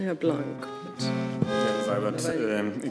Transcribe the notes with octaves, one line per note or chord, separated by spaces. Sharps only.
C3
G#4
C3 F#3 A3
A3 G#4 C5
B2 D3